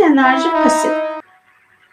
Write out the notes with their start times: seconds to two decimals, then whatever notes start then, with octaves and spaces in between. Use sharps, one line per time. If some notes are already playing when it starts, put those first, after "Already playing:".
0.24 E4
0.53 D#4